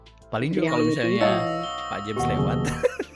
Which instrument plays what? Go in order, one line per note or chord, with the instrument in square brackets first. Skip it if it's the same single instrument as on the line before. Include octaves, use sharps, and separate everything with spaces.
[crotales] C#6 A#6
[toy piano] D#4 C#5 D#5 [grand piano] F5 F#5 C#7 [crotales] D#6 E6
[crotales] G7
[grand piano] D#1 D#2 B2 [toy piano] G4 F#5
[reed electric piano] C#3 F#3 G#4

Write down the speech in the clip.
Paling juga kalau misalnya ini. Pak James lewat.